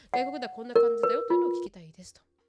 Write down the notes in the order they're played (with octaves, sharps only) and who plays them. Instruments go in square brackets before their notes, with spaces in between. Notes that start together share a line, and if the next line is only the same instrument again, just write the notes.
[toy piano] F#5
A#4
B4
F4